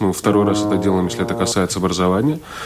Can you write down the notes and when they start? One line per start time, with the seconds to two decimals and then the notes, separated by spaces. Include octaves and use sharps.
0.24 G#2
1.05 A#2